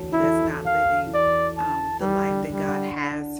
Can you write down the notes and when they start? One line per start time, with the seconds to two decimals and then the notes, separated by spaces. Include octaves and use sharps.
0.13 E4
0.66 F5
1.14 D5
1.58 A5
2.00 G3
2.52 G3